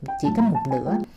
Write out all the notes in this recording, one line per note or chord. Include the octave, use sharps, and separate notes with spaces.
G5
A2 F#3 A5
A#5
A5
G#5
F3 G#3 G5